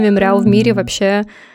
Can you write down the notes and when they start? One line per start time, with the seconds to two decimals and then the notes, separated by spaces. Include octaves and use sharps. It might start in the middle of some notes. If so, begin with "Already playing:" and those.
Already playing: F#5
0.19 A#3
0.46 B2